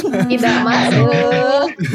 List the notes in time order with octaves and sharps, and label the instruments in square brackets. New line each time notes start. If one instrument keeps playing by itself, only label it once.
[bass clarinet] B3